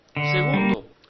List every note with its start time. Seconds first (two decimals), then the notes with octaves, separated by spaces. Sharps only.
0.17 D3
0.54 G3 A#3